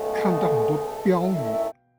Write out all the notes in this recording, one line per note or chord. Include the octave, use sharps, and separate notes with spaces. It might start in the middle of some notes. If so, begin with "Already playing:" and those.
Already playing: C#2 B2 A3
G#4
G#4
A4
F#2 D#3 A3 E4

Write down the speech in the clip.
看到很多标语、